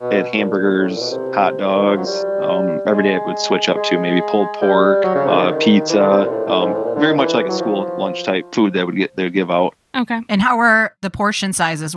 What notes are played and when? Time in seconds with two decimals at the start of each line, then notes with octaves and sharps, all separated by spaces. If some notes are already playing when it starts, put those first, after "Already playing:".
Already playing: B2
0.37 A#2
0.79 A2
0.90 A2
0.96 A#2
1.01 B2
1.11 C3
1.65 A#2
1.75 D#3
1.86 F3
1.97 F#3
2.06 G3
2.92 G#3
3.76 G#3
4.61 G3
5.04 F#3
5.15 C#3
5.25 C3
5.31 D3
5.36 D#3
5.47 D#3
5.90 E3
6.00 D3
6.10 C3
6.21 A#2
6.31 A2
6.46 A2
6.59 G#2
6.74 A2
6.85 A#2
6.96 D3
7.06 D#3
7.17 E3
7.49 F#3
7.59 F3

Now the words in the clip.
They had hamburgers, hot dogs. Um, every day it would switch up to maybe pulled pork, uh, pizza. Um, very much like a school lunch type food that would get they would give out. Okay. And how were the portion sizes?